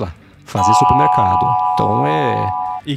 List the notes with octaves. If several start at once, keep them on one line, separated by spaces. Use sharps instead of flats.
F#5 G#5 B5 D6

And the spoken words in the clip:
lá, fazer supermercado. Então é. E